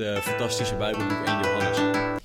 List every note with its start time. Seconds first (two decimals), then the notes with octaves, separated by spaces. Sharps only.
0.16 A4
0.26 A2 B4
0.59 A2
0.94 A3
1.00 D4
1.10 E4
1.27 A3 G4
1.43 B4
1.60 A2 G4
1.77 D4
1.94 A2 E4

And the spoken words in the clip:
uh, fantastische Bijbelboek 1 Johannes.